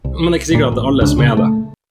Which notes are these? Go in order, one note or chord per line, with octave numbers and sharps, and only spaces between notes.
C2
D#1 A#2
A1
C#2 G#2 C#3 D4
A#2 C#3
A3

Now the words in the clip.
men det er ikke sikkert at det er alle som er det.